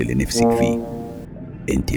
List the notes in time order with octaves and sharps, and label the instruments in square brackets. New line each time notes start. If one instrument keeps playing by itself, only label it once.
[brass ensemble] A#2